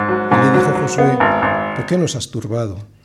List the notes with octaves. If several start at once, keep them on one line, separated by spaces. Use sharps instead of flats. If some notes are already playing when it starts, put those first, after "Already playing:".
Already playing: G#2
F#3
G#2
F#3
F#3
B3
G#1
G#1